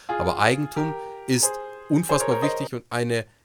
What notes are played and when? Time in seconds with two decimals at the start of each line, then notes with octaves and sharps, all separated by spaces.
0.09 F4 G#4
0.76 G4 A#4
1.43 G#4 C5
2.09 G#4 C5
2.20 A#4 C#5
2.31 A#4 C#5
2.42 C5 D#5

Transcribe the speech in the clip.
Aber Eigentum ist unfassbar wichtig und eine